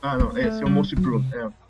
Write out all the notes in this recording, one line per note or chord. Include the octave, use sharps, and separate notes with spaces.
A#3
A3
G3
F#3
C3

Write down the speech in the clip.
Ah, não. Esse é o Most Improved. É,